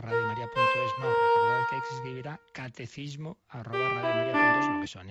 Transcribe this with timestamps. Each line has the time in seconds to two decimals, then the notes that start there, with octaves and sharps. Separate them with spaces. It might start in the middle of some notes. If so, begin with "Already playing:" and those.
0.11 A#4
0.56 C5
1.01 A#4
3.73 G4
4.03 E4
4.34 D4